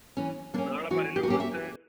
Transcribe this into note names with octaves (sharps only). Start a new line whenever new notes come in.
E3 C#4
A#3 C#4 D4
E3 F#4
G4
F#4
A#3 C#4 G4
E5